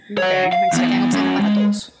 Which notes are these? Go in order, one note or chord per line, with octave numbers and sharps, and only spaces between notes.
C#5 F#5
F5
E2 B3
F#3 C#4
G#3